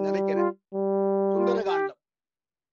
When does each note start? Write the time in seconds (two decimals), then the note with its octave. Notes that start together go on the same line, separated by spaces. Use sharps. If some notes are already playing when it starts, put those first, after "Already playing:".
Already playing: G3
0.34 F4
0.74 G3
1.34 F4
1.65 G4